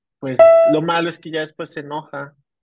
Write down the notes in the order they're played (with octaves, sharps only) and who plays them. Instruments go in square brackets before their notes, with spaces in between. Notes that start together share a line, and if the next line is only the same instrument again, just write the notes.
[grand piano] E5